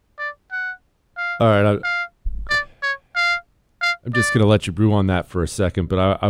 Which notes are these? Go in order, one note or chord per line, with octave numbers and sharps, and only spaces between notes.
D5
F#5
F5
F5
D5
C#5
F5
F5
D5